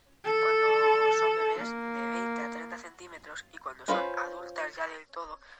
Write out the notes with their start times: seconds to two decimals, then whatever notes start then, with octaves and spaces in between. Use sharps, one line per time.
0.24 A4
1.58 A#3
3.88 C#4 F4 B4 C5